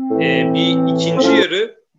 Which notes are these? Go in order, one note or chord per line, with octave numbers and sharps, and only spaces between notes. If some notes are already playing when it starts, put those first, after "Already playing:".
Already playing: C4
A2 E3
C4
A2 F3 C#4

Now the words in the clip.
e, bir ikinci yarı